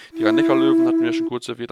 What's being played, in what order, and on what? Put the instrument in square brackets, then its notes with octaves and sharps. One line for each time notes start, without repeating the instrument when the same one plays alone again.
[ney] E4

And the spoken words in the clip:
die Rhein-Neckar-Löwen, hatten wir schon kurz erwähnt.